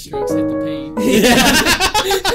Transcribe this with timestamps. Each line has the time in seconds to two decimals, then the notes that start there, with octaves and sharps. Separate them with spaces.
0.13 G#4
0.22 B4
0.29 G#2 D#3 C#5
0.52 C#5
0.97 B4